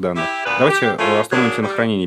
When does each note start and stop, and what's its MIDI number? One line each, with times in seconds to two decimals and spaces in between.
0.16 0.43 64
0.16 0.43 67
0.46 0.66 38
0.46 0.66 46
0.46 0.66 59
0.46 0.66 71
0.69 0.90 67
0.98 1.20 57
0.98 1.20 58
0.98 1.20 61
0.98 1.20 64
0.98 1.20 65
1.32 1.57 54
1.32 1.57 58
1.32 1.57 62
1.32 1.57 68
1.62 1.82 55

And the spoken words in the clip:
данных. Давайте э, остановимся на хранении